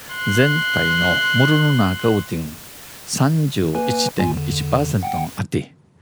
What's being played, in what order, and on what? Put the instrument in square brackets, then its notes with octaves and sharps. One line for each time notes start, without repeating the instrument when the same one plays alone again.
[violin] C6 F#6
[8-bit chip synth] A#3 B4 G#5
G#2 F4 G#5
E2 D3
F#5 G5